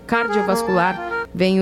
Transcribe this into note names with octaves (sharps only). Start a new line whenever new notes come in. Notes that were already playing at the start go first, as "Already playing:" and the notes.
A#4
G#4
A#3
A5
G5
F4
A#4